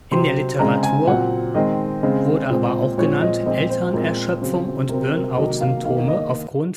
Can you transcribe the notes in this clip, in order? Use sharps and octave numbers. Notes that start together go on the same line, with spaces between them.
C3 F#3 C4 C6
C#3 G#3 C4 A#5
G#5
A#2 F#3 C4 F#5
D#3 G#3 C4 D#5
C#3 G#3 C4
A#2 G#3 C4
A#2 F3 G#3 C4 C#5
D#5
A#2 F3 G#3 C4 D#5
C5
A#2 G#3 C4 A#4
C#3 F#3 C4
C3 F#3 C4 A#4
A#4
C3 D#3 F#3 A#3 D#5
F5
D#3 A#3 F5
D#5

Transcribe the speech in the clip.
In der Literatur wurde aber auch genannt Elternerschöpfung und Burnout-Symptome aufgrund